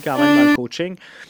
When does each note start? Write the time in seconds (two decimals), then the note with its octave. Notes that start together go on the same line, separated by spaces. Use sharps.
0.16 D4